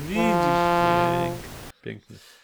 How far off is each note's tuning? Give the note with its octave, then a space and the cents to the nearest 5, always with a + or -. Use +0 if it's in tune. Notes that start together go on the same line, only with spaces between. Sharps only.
F3 -15